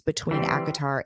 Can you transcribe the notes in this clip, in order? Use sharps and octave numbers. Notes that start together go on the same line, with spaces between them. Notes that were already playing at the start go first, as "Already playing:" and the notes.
E3 G3 C4